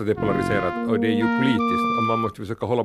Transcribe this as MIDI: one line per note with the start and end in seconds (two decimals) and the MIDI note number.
0.17 0.57 30
0.17 0.87 65
0.74 2.10 58
1.22 1.55 70
1.59 2.28 86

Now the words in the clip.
att det är polariserat och det är ju politiskt och man måste försöka hålla